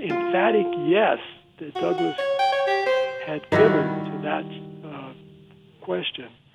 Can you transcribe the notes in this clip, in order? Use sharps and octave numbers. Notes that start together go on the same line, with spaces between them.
F4
F#4
F#5
C#5
G5
C#5
G4
C5
D#3 G3 E4 F#4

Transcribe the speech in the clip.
emphatic yes that Douglas had given to that uh, question